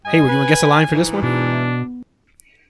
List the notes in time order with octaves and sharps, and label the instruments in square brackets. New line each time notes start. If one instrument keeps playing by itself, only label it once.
[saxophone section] G2 D#5 [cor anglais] G#5
[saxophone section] B4
G#2 E3
[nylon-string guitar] B2 [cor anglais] D4